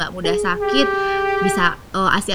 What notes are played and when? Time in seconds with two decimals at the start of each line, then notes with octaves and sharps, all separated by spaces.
0.24 G#4
0.62 G4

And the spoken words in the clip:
nggak mudah sakit, bisa uh, ASI